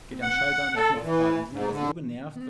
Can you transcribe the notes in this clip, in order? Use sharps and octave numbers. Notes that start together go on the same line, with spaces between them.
F#5
A4
A#2
E3
G#2
D3